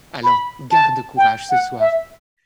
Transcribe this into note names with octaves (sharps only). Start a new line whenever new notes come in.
B5
A5
G5
F#5
E5